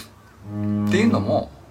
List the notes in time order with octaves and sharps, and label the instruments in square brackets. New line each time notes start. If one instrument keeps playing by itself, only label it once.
[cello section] G#2